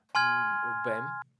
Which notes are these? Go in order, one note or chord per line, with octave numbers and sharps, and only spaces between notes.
G#5 C6 F6 G#6